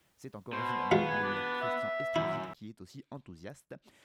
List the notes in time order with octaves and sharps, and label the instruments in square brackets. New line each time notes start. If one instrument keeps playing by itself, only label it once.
[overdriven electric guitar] B2 [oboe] C5
[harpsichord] F#3 G#3 F4 [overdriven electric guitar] B3
[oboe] G#5
D4
E5
[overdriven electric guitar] F#2 [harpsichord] E4